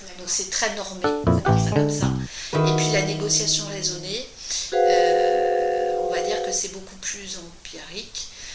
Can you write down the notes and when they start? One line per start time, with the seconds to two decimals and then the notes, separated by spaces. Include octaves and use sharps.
1.04 D4 A4 F#5
1.27 F2 A#2 E4
1.45 A1 E3 G4 F#5
1.72 D3 G#3
2.03 C2
2.53 D#3 E4 F#4 B4
4.72 F#4 G#4 B4 C5 F5 F#5